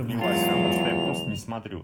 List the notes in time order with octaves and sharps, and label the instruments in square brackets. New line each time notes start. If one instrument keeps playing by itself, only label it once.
[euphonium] E2 [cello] F#3 G#3 [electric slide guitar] F4 [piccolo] F7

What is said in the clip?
убивают напросто, я просто не смотрю.